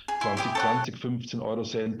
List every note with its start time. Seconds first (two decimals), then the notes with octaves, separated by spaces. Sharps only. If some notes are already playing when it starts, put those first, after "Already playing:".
0.08 G#4
0.21 E4 G#5 C6
0.37 E4 G4 D#6
0.55 A4 C#5 F#5